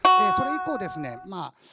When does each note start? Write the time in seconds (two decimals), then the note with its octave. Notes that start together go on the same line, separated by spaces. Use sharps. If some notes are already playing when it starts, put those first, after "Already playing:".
0.05 F#4